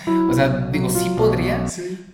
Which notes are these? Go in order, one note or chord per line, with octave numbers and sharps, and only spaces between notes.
F#3 E4
B1
B1
F#3
F#3 F4
B1
B1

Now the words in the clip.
O sea, digo, sí podría, sí.